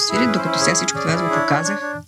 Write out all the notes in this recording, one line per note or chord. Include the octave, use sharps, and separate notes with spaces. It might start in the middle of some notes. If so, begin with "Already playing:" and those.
Already playing: G#4
E4
B4
C#4
C5
E4
C5
G#4 C#5
C#4
G#4 D5
E4
D4 C#5
D4
D4
D4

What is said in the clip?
свири, докато сега всичко това аз го показах